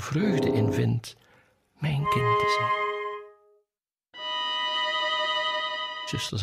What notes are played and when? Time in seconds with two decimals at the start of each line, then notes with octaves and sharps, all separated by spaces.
0.18 E2 G2 C3
2.02 G#4 D#5 C6
4.19 D#5 B5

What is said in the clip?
vreugde in vindt, mijn kind te zijn. Zusters